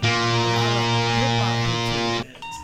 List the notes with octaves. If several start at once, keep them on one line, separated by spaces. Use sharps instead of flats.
A#2 A#3